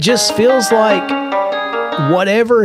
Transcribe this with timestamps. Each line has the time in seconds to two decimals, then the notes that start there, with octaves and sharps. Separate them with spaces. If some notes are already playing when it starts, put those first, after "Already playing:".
0.09 G#3
0.29 D#4
0.49 G4
0.70 G#3
0.90 C#4
1.10 C#4
1.32 G3
1.52 G#4
1.73 A#3
1.92 D#4